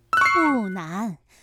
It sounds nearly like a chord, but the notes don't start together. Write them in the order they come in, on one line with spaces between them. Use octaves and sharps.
E6 F#6 C#6 C7